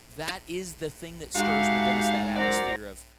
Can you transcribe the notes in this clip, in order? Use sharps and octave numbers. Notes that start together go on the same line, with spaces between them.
G#2 A3 F#4 G4 F5
F#2 C5 D5 F#5 A#5